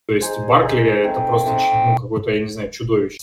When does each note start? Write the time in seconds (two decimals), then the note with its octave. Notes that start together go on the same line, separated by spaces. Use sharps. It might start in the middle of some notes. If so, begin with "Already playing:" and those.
0.21 D#4 G#4 C5
0.62 D#4 G#4 C5
1.03 A3 C4 D#4
1.45 A3 C4 D#4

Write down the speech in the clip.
То есть Баркли это просто, ну, какой-то, я не знаю, чудовище.